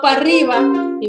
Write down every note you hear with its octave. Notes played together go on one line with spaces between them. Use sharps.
A#4
C5
C#4 G4 A#4 C5 C#5
F4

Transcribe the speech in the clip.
para arriba, y